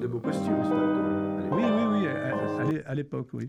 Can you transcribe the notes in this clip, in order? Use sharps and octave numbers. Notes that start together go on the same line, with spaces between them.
G2 D#3 G3 C4
D#4
B4
G2 D#3 G3
C5
G#2 D#3 G#3 D5
G#2 D#3 G#3 C5